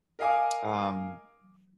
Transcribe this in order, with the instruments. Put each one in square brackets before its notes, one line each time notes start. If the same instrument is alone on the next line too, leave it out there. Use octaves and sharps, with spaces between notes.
[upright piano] A#4 D#5 F5 G#5 D6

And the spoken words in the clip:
Um,